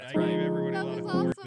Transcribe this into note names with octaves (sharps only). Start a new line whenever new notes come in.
F3 G#3 D#4
F3 G#3 C4